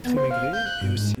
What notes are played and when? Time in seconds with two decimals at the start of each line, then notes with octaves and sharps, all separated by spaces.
0.04 B3
0.17 C5
0.31 F5
0.53 G6
0.66 F#6
0.81 G2
0.96 G#2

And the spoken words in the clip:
très maigrie et aussi